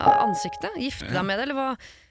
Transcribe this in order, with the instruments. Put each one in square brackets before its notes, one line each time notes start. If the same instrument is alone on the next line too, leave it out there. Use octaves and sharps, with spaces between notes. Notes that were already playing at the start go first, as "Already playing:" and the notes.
[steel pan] G#5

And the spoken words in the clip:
ansiktet? Gifte deg med det, eller hva?